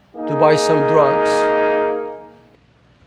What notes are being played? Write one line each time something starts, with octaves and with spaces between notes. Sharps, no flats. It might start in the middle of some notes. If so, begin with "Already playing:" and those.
A#3 D#4 G#4